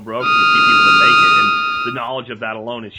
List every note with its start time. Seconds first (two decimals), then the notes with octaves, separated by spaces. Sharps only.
0.24 D#6 F6